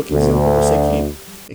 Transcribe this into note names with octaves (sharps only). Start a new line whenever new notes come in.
D2